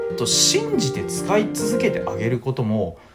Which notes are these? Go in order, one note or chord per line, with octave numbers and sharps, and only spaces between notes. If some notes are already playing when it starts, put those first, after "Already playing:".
Already playing: G4 A#4
F3
D3
C4
G4
F3
D3
C4
F3 A#4
C5
C4 A#4
F3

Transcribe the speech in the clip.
と信じて使い続けてあげることも